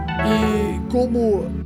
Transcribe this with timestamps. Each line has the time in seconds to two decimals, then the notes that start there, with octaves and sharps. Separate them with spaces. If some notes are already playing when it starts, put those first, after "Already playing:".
Already playing: A2 E3 G3 G5 B5
0.08 F#5 A5
0.19 C#5 E5
0.31 A4 C#5
0.42 C#3 F#3 A3 F#4 A4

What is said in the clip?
E como